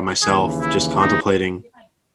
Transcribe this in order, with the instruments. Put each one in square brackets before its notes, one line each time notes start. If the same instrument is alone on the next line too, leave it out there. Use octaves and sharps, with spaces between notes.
[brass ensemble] D#2 C#3 E3 [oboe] G#4
[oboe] E4
D#4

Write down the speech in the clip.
myself, just contemplating,